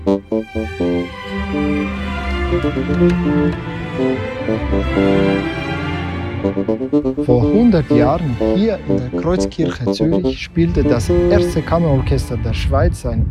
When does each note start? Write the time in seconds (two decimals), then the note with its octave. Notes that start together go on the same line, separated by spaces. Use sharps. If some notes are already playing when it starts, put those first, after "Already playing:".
0.07 G2
0.31 A2
0.55 A2
0.80 F2
1.53 D3
2.52 F3
2.64 D3
2.76 C3
2.88 D3
3.01 F3
3.25 D3
3.99 C3
4.48 A2
4.72 G2
4.96 G2
6.44 G2
6.56 G2
6.68 A2
6.80 C3
6.93 D3
7.05 C3
7.17 D3
7.29 D3
7.42 D3
7.90 D3
8.40 A2
8.89 G2
9.13 F2
9.37 G2
9.62 F2
9.87 G2
9.99 A2
10.12 G2
10.24 C3
10.85 D3
11.09 F3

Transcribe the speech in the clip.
Vor 100 Jahren hier in der Kreuzkirche Zürich spielte das erste Kammerorchester der Schweiz sein